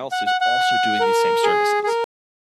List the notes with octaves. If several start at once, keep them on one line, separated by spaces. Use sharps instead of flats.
F#5
F#5
F#5
A#4
G#4
G#4
A#4